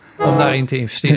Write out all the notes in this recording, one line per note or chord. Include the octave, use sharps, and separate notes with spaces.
G#2 E3 G#4
A4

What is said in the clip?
Om daarin te investeren.